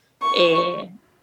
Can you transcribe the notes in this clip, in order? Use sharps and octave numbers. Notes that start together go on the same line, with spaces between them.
C#6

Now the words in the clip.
eh,